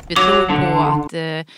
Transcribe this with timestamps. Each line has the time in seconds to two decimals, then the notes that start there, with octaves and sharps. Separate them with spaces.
0.16 F#3 D6
0.49 D3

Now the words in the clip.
Vi tror på att eh,